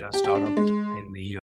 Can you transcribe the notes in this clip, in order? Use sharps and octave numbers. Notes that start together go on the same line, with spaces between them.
G4
G4
D4
D4
G#3